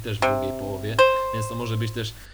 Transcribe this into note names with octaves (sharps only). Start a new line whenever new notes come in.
C3
C5